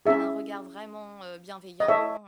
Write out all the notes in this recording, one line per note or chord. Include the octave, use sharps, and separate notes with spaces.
C#4 E4 G#4 E5
D#5
E4 A4 C#5 E5